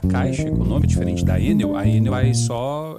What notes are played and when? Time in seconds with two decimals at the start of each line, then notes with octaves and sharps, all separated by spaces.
0.04 F#2
0.24 C3
0.39 D#3
0.53 A#1
0.76 E1
0.96 F2
1.23 F1
1.48 G#3
1.63 D4
1.84 A2
2.08 G2
2.23 A#2